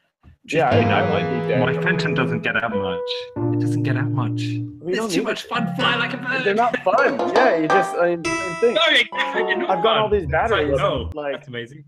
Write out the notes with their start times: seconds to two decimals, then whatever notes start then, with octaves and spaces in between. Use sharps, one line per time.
0.72 G#2 E3 A#3 G#4
2.72 B4
3.36 A#2 D4
5.55 C#3 F3 G3
5.79 F#3 B3
6.98 C#5
7.19 F4
7.36 E4
7.70 G4
8.25 E4
9.12 C#4 D#4 C5 B5
9.34 F#4 A4 D#5 A#5
9.51 D#4 F4
9.68 D#4 G#4
10.12 D#2
10.25 C#3
10.41 D#1
10.73 D3
10.96 E2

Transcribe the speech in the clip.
Just, Yeah, I- you know, I love my, DJI. my Phantom doesn't get out much. It doesn't get out much. We don't It's too need much fun. Fly like a bird. They're not fun. Yeah, you just I mean the same thing. No, exactly. They're not I've got all these batteries. Like, oh, like that's amazing.